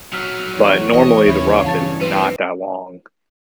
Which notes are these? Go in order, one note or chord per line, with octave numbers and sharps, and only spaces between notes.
F#3 D#4 E6 F6 B6
E2 C#5
E3 D#5
D#2 C#3 E3 A#3 E5 B5
G2 E3 F5 A5 A6
B3 C4 B4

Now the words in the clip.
but normally the rough is not that long